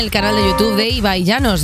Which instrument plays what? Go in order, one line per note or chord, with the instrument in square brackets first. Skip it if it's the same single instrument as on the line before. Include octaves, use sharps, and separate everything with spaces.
[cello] C4 D5 [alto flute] A#5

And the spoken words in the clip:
el canal de YouTube de Ibai Llanos.